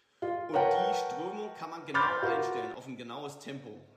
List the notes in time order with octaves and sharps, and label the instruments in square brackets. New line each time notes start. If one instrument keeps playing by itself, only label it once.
[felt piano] F4
A#4 B4 C#5 F#5 G5 A5
B5 C6 D6 F6 G6 A6
F4 F#4 A#4